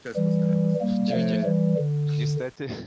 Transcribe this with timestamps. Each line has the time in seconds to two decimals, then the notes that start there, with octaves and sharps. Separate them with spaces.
0.16 E3 G3
0.80 G3 A#3
1.12 F3 A3
1.45 E3 G3
1.78 D3